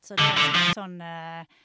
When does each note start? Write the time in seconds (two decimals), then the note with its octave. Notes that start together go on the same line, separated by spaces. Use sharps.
0.19 D3
0.37 D3
0.55 F3